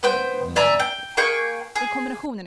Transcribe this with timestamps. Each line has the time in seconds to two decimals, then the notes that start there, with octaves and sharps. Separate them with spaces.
0.03 B3 C5 G5
0.56 D5 E5 G#5 A#5
0.80 G5
1.17 A#3 G#4 G5 C#6
1.76 G#4